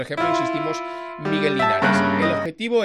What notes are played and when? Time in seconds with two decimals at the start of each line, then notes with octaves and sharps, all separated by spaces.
0.17 E4 F4
1.25 G3
1.59 E5 A5
1.82 G2 C#3 A#3 F#6
2.22 D#5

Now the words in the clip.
ejemplo, insistimos, Miguel Linares. El objetivo